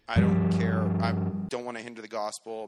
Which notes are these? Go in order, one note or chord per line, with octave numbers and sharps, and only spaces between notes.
G2 F3 G3